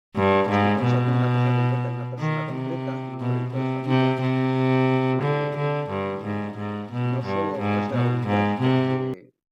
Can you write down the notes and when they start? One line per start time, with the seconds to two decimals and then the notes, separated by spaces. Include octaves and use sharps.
0.16 G2
0.49 G#2
0.83 B2
2.19 D#3
2.53 C3
3.21 B2
3.54 C3
3.88 C3
4.21 C3
5.22 D3
5.57 D3
5.90 G2
6.24 G#2
6.58 G#2
6.92 B2
7.25 G2
7.59 G#2
7.93 B2
8.27 G#2
8.61 C3